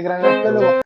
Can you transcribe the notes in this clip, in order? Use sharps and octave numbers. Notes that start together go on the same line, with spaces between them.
G#3 C4 C5
B2
C4 C5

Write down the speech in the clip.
gran arqueólogo.